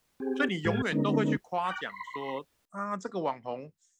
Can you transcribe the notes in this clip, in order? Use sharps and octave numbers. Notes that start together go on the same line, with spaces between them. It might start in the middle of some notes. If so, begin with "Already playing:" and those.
C4 G4 G#4
A2 G#3 G4 A4 F5 G#6
D3 G#3 B3 C#4 D#4 A#4
G5 A#5 D6 F#6
B5 C6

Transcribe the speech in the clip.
所以你永远都会去夸奖说啊，这个网红